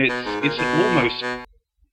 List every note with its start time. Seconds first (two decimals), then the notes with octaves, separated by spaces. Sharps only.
0.09 B2
0.25 G#2
0.41 A#2
0.58 B2
1.22 B2